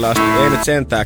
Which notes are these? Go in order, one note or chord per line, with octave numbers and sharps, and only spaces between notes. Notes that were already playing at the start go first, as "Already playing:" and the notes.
A2